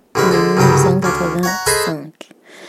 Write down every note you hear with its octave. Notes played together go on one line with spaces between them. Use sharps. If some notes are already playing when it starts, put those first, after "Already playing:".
A1 D3 G#3 C#4 B4
D3 G#3 A4
C2 G2 C#3 F#3 G5 D#6
D2 C#4 D4
C#5 F#5 A#5
G#4 A4 B4 C5 D#5 E5